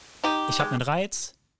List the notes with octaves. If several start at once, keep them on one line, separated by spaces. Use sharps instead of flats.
D#4 G4
G#3